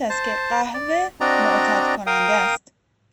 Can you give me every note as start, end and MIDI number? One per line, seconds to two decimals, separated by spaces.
0.09 0.61 72
0.09 0.61 81
0.74 1.07 74
1.21 1.95 60
1.21 1.95 62
1.21 1.95 66
1.21 1.95 74
1.21 1.95 75
1.21 1.95 82
2.07 2.55 70
2.07 2.55 77
2.07 2.55 79
2.07 2.55 87